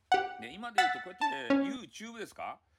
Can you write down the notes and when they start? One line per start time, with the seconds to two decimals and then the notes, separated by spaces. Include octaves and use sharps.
0.12 G4 F#5
0.78 F#5 E6 A6 B6
1.21 A5
1.50 C#4